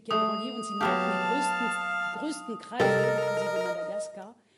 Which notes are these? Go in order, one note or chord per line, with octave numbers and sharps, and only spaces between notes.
A3 D#6
F#3 B3 G4 F5 A5
C2 G3 A4 A#4 D#5